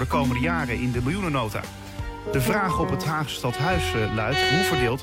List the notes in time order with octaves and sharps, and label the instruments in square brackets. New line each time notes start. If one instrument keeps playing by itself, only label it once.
[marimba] B3
[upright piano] G#3
A3
C6
F#3
[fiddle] F#4
F#4